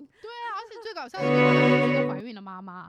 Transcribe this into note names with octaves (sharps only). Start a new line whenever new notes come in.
D3 B3 F#4 B4 C#5